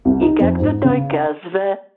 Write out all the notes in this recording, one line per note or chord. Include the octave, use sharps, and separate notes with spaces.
C2
D#4
F2
G#2
C#3